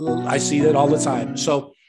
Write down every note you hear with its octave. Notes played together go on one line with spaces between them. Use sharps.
B2 F#4 F#5
F#3
B2 E4 E5
F#3 D4 D5
C#3 B3 B4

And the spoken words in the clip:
I see that all the time. So